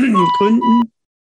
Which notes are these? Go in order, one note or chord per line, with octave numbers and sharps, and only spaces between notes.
C#6
B5
B5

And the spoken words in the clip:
Gründen.